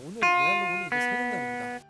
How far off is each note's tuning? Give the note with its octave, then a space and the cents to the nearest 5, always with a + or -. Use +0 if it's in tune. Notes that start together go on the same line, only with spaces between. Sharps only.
F4 +25
B3 -15